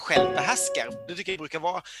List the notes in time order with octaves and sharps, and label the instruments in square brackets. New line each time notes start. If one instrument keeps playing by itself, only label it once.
[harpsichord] F#4 [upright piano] C#5